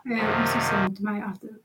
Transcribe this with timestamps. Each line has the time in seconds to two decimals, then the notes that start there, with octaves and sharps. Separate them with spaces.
0.17 F#2 C3 D#3 F3